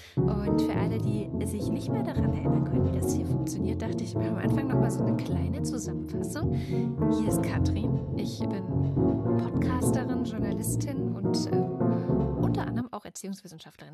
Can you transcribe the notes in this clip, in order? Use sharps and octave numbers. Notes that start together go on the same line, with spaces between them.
C#2 C#3 F#3
D#2 D#3 A#3 D#4 A4
A1 A2 F#3
C2 C3 D#3
F2 D#3 F#3 A3 C#4
A1 A2 F3 C4
C3 F3 A#3 C#4
F1 D#2 C#3 A3
D#2 C#3 F3 A#3 D#4
F#1 F2 C3 F#3 C4
F2 D#3 A#3 C#4 F#4
C2 C3 D#3
F2 D#3 A3 C#4 F#4
A2 F3 A#3 F4
A2 F3 A3
C2 A#2 A3 D#4
C2 C3 F#3 A3 C#4
A#2 A3 C4 D#4
F2 C#3 F3
D#2 D#3 A#3
D#2 D#3 A#3 F4
A2 F#3 A3
F1 D#2 C#3 F#3 A#3
C#3 F#3 A#3
D#2 D#3 A3
A1 A2 F3 C4 F4
F1 F2 D#3
F1 F2 C#3 A3 C4
A2 F3 A#3 C#4
A2 A3 C#4 F4 A4
F#1 F#2 C#3
A1 A2 F#3 A#3 C#4
A#2 F3 A#3 C#4 F4
F1 F2 D#3 A3
C2 A#2 A3 C4 F#4
F#2 F3 A#3
A1 A2 F3 A3
A#1 A#2 F#3 A#3 D#4
A#2 F#3 A#3
A2 F#3 A#3 D#4
C3 F#3 C4 F#4
A#2 F3 A3 C4
C#2 C#3 F#3 A3 C4
A#1 A#2 F3
A#2